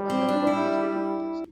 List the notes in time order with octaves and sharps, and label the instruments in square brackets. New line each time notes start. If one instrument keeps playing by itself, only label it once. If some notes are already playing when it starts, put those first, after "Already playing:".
Already playing: [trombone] G3
[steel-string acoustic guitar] C4
D4
E4